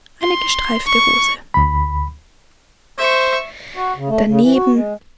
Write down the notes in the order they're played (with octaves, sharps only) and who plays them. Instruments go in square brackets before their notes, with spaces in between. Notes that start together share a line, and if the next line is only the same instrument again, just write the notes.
[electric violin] C6
C#6
[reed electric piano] D2 B5
[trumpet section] C5 [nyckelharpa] E5 C#6
[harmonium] F#4
C#3
A3
C#3
E3
F#4
G#3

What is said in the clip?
eine gestreifte Hose. Daneben